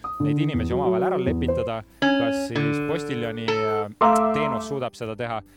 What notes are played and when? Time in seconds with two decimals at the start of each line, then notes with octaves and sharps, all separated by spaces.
0.04 D#6
0.20 D3
0.54 E2
0.70 F#3
0.84 F#3
1.26 E2
1.48 C5
2.02 C#4
2.55 D3
3.48 A4
4.01 A3 E5 F5 A#5 C6 D6 E6